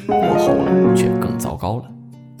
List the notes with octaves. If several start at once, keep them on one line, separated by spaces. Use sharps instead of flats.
G#3 F#5
F3 F5
D#5
C#3 C#5
F#3
A#2